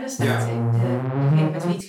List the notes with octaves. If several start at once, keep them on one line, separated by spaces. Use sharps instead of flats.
A#2
B2
C3
C#3
D#3
E3
F3